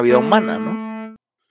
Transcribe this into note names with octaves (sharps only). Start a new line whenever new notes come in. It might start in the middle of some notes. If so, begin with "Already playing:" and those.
A3